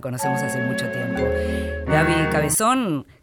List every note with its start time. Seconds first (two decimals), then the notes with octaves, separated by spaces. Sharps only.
0.19 F#3 A3 C4 C#5 F#5 A5
1.16 D#2 G#4 C5
1.87 C3 D#3 F3 G#3 F#4